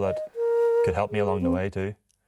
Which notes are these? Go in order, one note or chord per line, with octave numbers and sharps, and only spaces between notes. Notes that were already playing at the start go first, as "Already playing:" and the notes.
D#5
A#4
G#4
C4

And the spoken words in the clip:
that could help me along the way too.